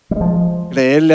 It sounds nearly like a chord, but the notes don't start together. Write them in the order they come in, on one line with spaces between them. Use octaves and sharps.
G3 G#3 F3